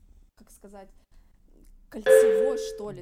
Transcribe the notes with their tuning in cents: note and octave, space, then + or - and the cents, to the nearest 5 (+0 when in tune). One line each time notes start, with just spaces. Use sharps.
A4 +0 C5 +5